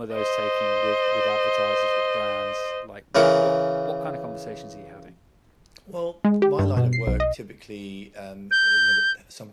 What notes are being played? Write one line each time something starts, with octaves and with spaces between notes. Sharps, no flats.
C5 D#5
C#3 E3 A#4 F#5
G#3
G4
G2
B2
C7
B1
D#5
G6